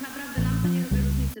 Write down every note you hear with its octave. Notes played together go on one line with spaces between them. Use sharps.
A1
F3
C#2 G3